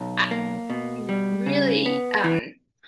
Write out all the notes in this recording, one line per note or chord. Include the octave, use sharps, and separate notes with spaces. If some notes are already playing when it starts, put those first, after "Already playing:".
Already playing: B1
A#3
B2
G3
C#3
B3
E3